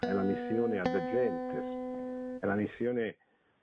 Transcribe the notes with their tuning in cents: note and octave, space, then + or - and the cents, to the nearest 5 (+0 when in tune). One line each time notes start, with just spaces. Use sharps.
B3 -25
B3 +45